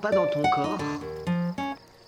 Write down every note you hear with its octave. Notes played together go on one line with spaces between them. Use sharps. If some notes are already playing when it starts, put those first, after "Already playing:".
D5
F#5
D#4
D3
D#2
F3
C#4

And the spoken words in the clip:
pas dans ton corps